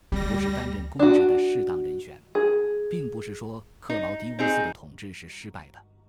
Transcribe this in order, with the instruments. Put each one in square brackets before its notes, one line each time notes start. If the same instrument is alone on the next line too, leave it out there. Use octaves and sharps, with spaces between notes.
[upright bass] D2 [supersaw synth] G3 A#6
[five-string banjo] D4 F#4
G#4
[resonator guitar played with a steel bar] D#4
C4 D#4 G#4